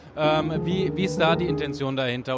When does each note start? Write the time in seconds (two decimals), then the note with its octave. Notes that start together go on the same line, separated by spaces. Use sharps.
0.23 D3 F4
0.39 D#2
0.55 F3 G#4
0.71 D#2
0.80 G#4
0.86 D3 A#4
1.01 D#2 B4
1.17 F3 B4
1.27 G#4
1.32 D#2 A#4
1.48 D3 G#4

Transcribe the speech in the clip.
Ähm, wie, wie ist da die Intention dahinter?